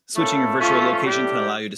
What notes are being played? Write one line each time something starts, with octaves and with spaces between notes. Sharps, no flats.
A#2 A3 C#4 E4 A4
F3 A3 C#4 F4 A4
A2 G3 D4 G4